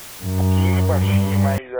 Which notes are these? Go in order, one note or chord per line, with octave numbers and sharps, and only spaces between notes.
F#2
G2